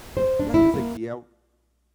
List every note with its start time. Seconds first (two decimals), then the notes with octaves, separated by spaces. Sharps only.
0.17 C5
0.40 D4
0.54 E4
0.74 A#3